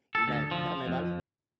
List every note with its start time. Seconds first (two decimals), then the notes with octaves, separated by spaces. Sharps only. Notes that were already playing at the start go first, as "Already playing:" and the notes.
0.15 A4
0.28 D2
0.51 F3
0.88 F2